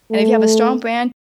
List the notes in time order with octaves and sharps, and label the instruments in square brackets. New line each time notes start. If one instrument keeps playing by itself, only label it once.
[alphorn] A3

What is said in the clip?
And if you have a strong brand,